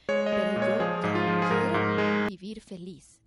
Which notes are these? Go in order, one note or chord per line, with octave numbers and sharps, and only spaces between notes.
G#3 C#5
D#5
G#3
A#2
C#5
F3 G#4
G#2
F4
F3
G#4
G#2 A#4
G#2
G#3